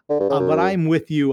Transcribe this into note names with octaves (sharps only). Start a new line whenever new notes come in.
D3
G2
C#3
F#2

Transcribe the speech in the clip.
Uh, but I'm with you.